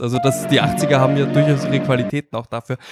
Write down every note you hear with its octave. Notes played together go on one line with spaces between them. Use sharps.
F5
C#3 F#3 A#3 D4 F4 E5
E5
F5
D5
D#5
D#5
G2 D3 G3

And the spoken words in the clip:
Mhm. Also das, die 80er haben ja durchaus ihre Qualitäten auch dafür.